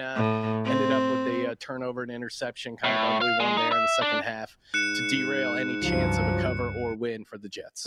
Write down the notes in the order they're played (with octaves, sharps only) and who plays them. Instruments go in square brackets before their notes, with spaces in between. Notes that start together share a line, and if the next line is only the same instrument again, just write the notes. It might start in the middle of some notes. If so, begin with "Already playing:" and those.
[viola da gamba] A2
C4
[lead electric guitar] A2
F5
G#3
D#4
E5
D4
[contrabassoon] G#2 [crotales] F#6 C#7 E7
[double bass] C#2 G2 [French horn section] F3 F#3 [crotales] C#7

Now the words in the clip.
uh, ended up with a uh, turnover and interception, kind of ugly one there in the second half to derail any chance of a cover or win for the Jets.